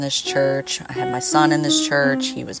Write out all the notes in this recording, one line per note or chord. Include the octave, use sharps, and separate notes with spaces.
F#4
F#4
E4
D#4
C4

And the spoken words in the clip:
this church. I had my son in this church. He was